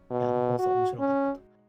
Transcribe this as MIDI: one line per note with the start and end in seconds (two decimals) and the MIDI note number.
0.11 0.56 47
0.59 0.90 66
0.99 1.31 61